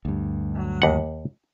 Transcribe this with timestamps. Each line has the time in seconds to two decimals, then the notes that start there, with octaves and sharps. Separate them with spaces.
0.05 D2 G2
0.82 D#2 F#5